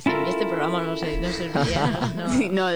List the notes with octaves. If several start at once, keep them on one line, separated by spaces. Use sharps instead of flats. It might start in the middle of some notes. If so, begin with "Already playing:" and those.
C#4 E4 F4 A4 A#4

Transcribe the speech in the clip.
sin mí este programa no, se, no serviría. No. Sí, no,